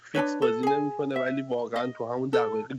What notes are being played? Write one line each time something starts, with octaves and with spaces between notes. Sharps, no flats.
D4 D#4 B4 C#5
A4
G#4 G#5
E5
D#5
A4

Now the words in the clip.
فیکس بازی نمی‌کنه ولی واقعا تو همون دقایقی